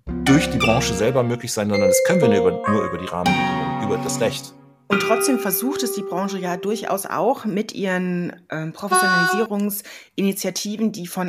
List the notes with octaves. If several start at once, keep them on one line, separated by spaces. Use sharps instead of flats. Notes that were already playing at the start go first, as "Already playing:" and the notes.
C#2 F3 B3
C4 D5 F#5
A#3 D6 E7
B4 C5 C7
A#3
C5 C#5 D#5
C#3 F#3 B3 G5 A#5
G4 D#6 F6
F#4